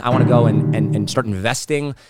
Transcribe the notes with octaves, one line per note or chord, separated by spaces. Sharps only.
A#2 D3 D#3 F#3 G3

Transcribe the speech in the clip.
I want to go and, and, and start investing.